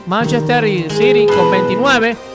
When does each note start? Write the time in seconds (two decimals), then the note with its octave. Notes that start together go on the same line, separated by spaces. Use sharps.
0.20 D#3 G3
0.89 G#3
1.28 B2 E3 B4 A5 C7 F#7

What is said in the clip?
Manchester City con 29.